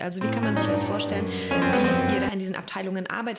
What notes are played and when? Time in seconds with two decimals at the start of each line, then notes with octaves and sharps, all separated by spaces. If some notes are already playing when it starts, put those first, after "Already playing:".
0.21 A2 C4
0.43 C#4
0.56 D#4
0.65 G2 D4
1.07 F#2
1.50 F2 C#4
1.62 C4
1.73 B3
1.84 C4
1.94 F#2